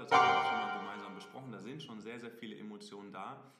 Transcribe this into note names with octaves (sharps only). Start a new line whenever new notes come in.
A#4 F#5 G5 C6 D6 F6